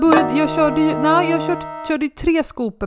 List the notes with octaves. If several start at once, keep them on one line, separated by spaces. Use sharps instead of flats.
D#3 D#4 F#4 D5 E5